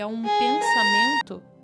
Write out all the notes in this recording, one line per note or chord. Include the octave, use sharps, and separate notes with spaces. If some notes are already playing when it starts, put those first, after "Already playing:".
G#4
A#5